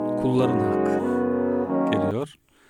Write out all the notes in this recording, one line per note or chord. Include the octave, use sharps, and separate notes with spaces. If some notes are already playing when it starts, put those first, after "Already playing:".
Already playing: B2 G#3 D#4
F#2 C#3 G#3 D#4 F#4
F#2 C#3 F#3 B3
D#3 F#3 A#3 C#4